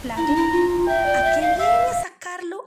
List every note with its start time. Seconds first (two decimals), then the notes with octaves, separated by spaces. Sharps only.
0.17 E4 A#5
0.26 D4
0.36 E4
0.52 F4
0.88 E5 G5
1.06 D5
1.24 E5
1.41 F5
1.59 E5 F5